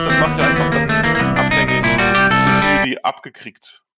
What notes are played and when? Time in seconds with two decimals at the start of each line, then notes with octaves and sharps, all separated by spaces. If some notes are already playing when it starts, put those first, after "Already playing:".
Already playing: E3
0.09 D#2 C4
0.24 D#2 B3
0.40 E3 C4
0.56 D#2 B3
0.72 D#2 A#3
0.88 D#2 A3
1.04 E3 A#3
1.15 A#3
1.19 C2 B3
1.36 C2 D4
1.51 C2 D#4
1.67 C2 D#4
1.83 A#2 E4
1.98 G3 F#4
2.15 C2 G4
2.30 C2 A4
2.47 G3
2.62 G3